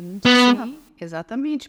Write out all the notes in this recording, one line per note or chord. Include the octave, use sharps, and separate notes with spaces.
B3